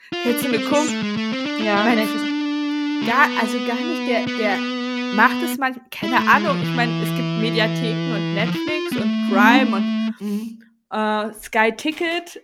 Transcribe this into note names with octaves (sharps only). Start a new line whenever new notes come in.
F4
D4
B3
D4
C4
B3
A3
G#3
A3
C4
D4
E4
E4
D4
A3
B3
B3
E4
A3
G#3
F3
E3
F3
E4
F4
B3
A3